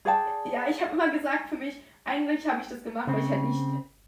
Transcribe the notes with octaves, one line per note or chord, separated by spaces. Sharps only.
G#4 D5 G5 A5
C#3 C4